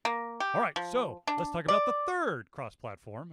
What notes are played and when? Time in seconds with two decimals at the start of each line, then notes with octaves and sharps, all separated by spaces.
0.05 A#3
0.40 G4
0.76 F3
1.27 D4
1.68 D5